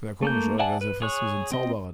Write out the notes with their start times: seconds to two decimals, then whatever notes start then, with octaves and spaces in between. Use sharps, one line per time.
0.23 A3 A#3 G6
0.59 D5 E5 F#5 G#5 A5
0.81 B4
1.02 G#4 C#5 C#6 F#6
1.52 C4 D#5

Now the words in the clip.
Wäre komisch, oder? Wäre es ja fast wie so ein Zauberer,